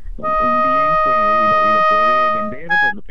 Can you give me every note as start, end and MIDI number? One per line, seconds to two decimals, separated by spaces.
0.24 2.57 75
2.70 2.89 80